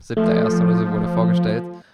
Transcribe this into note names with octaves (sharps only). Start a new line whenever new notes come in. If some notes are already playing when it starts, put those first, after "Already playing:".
F3 A3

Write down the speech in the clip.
Siebter, erster oder so wurde er vorgestellt.